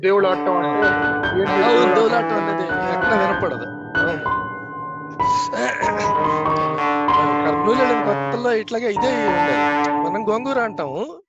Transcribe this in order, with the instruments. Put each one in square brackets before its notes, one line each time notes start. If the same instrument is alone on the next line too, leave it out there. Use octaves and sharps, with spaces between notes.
[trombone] D3
[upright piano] F#6
F#6
G6
[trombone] D3
E3
[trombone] F#3 [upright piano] F#6
[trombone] F3 [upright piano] F#6
[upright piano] G6
F#6
C6
B5
[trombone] G#3 [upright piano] A#5
[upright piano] B5
[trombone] D#3
[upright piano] C6
[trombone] D#3 [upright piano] C#6
[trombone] D3
[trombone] D3 [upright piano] C6
[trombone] D3
C#3
[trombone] D3 [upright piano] A#5
[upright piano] A5